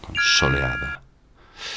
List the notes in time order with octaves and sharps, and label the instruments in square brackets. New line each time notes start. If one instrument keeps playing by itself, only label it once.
[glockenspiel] F6 G#6 D7 F7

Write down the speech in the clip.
soleada.